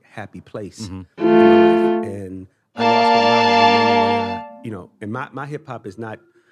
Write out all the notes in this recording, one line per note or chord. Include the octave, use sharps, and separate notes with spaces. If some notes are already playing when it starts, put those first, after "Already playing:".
A3 F4
A#3 D5 F5 A5